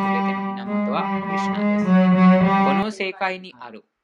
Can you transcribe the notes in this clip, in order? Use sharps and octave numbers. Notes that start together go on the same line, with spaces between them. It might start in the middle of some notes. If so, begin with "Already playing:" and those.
Already playing: G3
G#3
G3
G3
G#3
F#3
F#3
G3